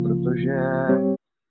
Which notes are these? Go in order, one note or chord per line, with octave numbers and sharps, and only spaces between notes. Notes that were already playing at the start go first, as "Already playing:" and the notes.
Already playing: C#2 C#3 F3 A#3 F4
G3 C4 G4 C#5